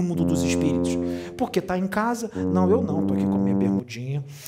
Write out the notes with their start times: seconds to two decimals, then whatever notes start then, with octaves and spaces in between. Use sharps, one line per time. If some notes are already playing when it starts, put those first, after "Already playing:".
0.15 F2
2.35 F#2
2.89 G2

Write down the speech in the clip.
mundo dos espíritos. Porque tá em casa, não, eu não, tô aqui com a minha bermudinha,